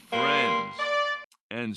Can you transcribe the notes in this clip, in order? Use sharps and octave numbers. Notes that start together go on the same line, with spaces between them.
G3 A#3 B4 C6
D5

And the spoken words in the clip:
friends, and